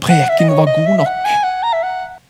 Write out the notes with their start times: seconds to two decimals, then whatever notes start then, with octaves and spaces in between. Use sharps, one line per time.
0.10 F#5
0.29 E5
0.39 D#5
0.49 C#5
0.67 D#5
0.86 E5
0.98 E5
1.06 F#5
1.25 G#5
1.43 F#5
1.63 A#5
1.73 E5
1.83 F#5